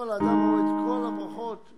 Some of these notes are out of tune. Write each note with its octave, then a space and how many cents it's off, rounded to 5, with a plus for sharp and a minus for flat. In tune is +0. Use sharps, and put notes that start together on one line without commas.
G#3 +0 D#4 +0